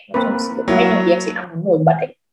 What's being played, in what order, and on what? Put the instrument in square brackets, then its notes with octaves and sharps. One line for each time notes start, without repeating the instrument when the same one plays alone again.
[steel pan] A#3 C4 B4
[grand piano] F#3 [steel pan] A#3 E4 F#4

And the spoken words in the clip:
Nói chung sử dụng hết nhưng mà ý chị đang muốn nổi bật ấy